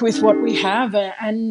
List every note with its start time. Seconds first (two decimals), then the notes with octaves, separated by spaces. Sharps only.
0.08 D#4
0.13 C#4
0.19 D#4
0.24 A4
0.29 G4